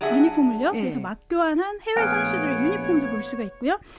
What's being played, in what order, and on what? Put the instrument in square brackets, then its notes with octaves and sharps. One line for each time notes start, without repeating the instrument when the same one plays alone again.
[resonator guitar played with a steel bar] F#3 D4 G#4 E5 F#5
[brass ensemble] A#1 B3 [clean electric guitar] A3 G#4 F5 [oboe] C#5 [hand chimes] F#6 D7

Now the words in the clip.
유니폼을요. 네. 그래서 맞교환한 해외 선수들의 유니폼도 볼 수가 있고요.